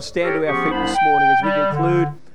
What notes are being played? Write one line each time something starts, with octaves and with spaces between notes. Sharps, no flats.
G4 A4 A#4 C#5
F3 B3 C#4 G4 G#4 C#6
C2 B3 D4 C5 B5
G5
G3
D3